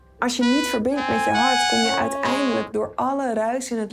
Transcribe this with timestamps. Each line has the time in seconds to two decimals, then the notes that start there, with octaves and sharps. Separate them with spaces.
0.41 B4
0.97 C4 G#5
1.35 F#5
1.86 C#4
2.24 G#3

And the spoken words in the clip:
Als je niet verbindt met je hart, kom je uiteindelijk door alle ruis in het